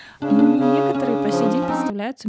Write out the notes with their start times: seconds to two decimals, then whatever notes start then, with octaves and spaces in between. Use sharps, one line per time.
0.21 C#3 D4
0.30 C#4
0.39 D4
0.59 C#3
0.95 C#3 C#4
1.31 F3
1.62 C#4
1.69 C4 D#4